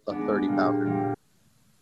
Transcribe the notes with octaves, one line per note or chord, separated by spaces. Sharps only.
G#3 B3 D4
A#2 G3 A#3
A#2 G3 A#3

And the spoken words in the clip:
a thirty pounder.